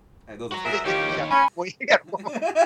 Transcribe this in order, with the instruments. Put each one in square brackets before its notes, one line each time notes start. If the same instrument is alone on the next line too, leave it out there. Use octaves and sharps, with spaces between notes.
[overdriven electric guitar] F#4 A#5
[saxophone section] F#3 G#4 E5 [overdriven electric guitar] A#4
[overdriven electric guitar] D#3 C#5 [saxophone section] F3 A#3 G4
[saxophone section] C#4 [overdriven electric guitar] G#5 [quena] B5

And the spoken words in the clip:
はい、どうぞどうぞ。いや、もういいやろ、